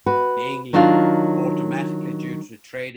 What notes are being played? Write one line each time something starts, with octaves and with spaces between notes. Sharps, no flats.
F#4 B4
D#3 F#3 D4 D#4 F4 A#4